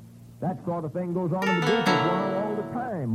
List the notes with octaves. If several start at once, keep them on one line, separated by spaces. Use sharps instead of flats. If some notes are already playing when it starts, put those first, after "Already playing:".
A4 A#4
A#3 B3
D3 F#3 E4 A#5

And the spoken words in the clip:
That sort of thing goes on in the business world all the time.